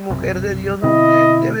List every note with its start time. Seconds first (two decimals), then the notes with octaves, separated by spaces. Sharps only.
0.10 B1 F#2 C3
0.83 B2 D3 C4 E4 D#5